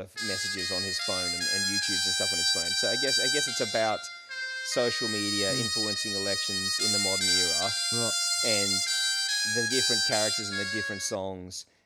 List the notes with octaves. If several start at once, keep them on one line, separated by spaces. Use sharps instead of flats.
G#4
D#5
F5
G#5
G5
G5
G5
F5
C5
D#5
D#5
F5
G5
F5
G5
G#5
G5
F5
C#5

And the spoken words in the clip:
of messages on his phone and, and YouTube's and stuff on his phone. So I guess I guess it's about social media influencing elections in the modern era, Right. and the different characters and the different songs